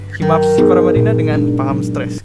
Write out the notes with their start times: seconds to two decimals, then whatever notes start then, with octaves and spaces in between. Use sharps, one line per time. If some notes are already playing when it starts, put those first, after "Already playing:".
0.21 D#3 F#3
0.58 B3 D#4 G#4
0.96 A#2
1.32 G#3 D4
1.70 F#3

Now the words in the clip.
Himapsi Paramadina dengan paham stres.